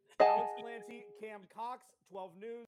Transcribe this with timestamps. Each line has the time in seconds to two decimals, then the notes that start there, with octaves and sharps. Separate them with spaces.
0.20 G#4 D#5 F#5 G#5 A5